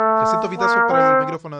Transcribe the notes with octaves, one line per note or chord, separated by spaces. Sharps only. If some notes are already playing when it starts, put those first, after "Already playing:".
Already playing: A3
A#3
C4